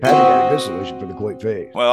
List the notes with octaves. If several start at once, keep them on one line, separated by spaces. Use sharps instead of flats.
C4 F#4 D#5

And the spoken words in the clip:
Patrick had a good solution for the quick fix. Well,